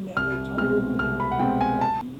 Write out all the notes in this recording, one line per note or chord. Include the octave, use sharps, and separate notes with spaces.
C2 F6
B2 G#3 C4 F6
C2 F6
B5
F#5
B2 G#3 C4 G5
G#5
A5